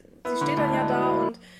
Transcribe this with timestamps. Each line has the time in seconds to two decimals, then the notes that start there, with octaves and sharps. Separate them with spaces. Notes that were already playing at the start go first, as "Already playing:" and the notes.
0.25 B3 E4
0.41 D3
0.57 D2 D4
0.73 G#3
0.82 F#4
0.89 B3 E4
1.06 G#3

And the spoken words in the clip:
sie steht dann ja da und